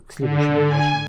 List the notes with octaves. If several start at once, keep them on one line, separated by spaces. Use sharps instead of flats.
D3
G#5